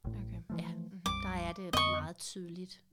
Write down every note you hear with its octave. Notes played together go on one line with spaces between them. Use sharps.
A1 A2
E3 F3 A3
A#1 F2 G3 D6
F2 D3 B3 D#5 C#6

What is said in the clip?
Okay. Ja, mm-hmm. der er det meget tydeligt.